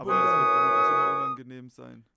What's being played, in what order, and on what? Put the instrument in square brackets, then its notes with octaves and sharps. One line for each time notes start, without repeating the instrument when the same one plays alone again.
[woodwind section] F#2 A2 B4 G#5 C#6 D#6